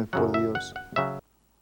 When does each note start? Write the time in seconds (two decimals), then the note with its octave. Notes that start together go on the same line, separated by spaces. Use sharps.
0.13 F#2 C#3 F#3 F#5
0.34 E5
0.55 F#5
0.76 F#5
0.96 C#3 F#3 E5